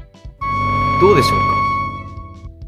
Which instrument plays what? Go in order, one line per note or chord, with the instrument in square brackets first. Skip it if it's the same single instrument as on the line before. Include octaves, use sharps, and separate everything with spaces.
[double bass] G1 C#3 [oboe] C#6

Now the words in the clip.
どうでしょうか？